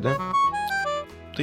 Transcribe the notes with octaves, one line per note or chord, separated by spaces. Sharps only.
C#5
F#3
C#6
G#5
G5
D5